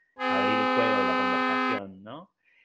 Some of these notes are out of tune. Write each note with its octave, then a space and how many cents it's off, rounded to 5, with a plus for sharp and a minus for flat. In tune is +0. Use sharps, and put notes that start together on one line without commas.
C4 -35 G#4 -5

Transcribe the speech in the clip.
abrir el juego de la conversación, ¿no?